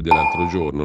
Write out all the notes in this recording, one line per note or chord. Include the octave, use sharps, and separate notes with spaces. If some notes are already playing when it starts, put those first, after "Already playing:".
A5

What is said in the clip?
dell'altro giorno.